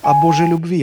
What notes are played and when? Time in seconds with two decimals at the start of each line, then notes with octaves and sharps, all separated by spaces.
0.04 G#5